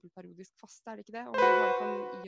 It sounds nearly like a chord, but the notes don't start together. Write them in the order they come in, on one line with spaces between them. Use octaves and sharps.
C5 B4 F#4